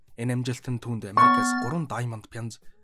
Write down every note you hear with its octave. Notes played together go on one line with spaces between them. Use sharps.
B3 C#6 F6 A6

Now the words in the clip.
Энэ амжилтанд түүнд Америкаас 3 Diamond пянз,